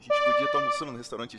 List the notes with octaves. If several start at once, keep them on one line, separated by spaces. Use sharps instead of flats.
D5